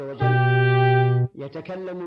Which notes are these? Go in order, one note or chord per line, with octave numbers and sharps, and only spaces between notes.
B2 G4